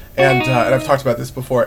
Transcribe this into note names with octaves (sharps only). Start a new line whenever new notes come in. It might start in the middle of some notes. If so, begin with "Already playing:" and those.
F#4
F#4
D#4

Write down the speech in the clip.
and uh, and I've talked about this before.